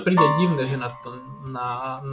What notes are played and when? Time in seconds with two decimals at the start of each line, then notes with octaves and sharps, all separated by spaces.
0.17 D5 A#5 C6 C#6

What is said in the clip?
príde divné, že, na to, na,